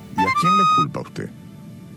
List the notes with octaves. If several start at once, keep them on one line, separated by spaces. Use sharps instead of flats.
A5
C6
D6
D#6